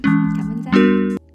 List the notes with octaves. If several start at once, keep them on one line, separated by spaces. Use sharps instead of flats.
E3 G#3 C#4
G3 B3 D4 F#4 A#4